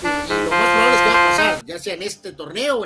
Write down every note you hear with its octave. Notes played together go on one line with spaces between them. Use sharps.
D4
G#2
F3
F3
D#4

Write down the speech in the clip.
y lo más probable es que va a pasar, ya sea en este torneo o